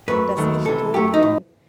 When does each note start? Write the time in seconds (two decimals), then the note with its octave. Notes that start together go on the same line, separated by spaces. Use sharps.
0.08 F#2 F#3 A3 B4
0.37 D#2 D#3 F#3 A3
0.65 C2 C3 E3 A4
0.94 F#2 F#3 A3 G4
1.14 D#4
1.23 A2